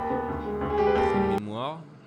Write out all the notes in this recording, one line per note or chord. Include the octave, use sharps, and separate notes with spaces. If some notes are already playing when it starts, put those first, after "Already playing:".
Already playing: D#2 B5
B3
D2
G#3
D2
G#4
G#3 G4
B4
D#2 G4
G3